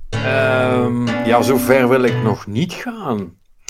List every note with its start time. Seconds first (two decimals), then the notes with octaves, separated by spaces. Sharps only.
0.13 A2 D3 C#4
1.07 B3 C#4 D4
2.07 B2 D3 B3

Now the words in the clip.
Um, ja, zover wil ik nog niet gaan.